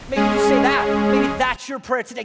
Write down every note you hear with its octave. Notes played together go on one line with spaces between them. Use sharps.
G#3 C#4 G#4